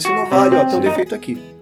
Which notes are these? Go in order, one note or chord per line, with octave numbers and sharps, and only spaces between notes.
F#4
C3
C4
D#4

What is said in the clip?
Se não vale, ó, tem um Sim. defeito aqui.